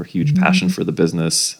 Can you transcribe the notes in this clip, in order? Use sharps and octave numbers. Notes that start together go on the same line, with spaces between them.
D3
F#3
F#3
F#3